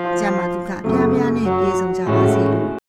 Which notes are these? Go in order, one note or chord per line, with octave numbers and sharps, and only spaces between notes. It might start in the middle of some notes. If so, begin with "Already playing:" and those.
Already playing: F3
F#2 C#3 F#3 A3
F#3
A2 G#3 A3 C#4 F#4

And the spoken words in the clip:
ကျမ်းမာဒုက္ခအပြားပြားနဲ့ပြည့်စုံကြပါစေလို့